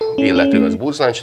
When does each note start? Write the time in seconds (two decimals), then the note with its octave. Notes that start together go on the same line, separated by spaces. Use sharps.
0.01 A4
0.18 C#4
0.36 C#4
0.53 A3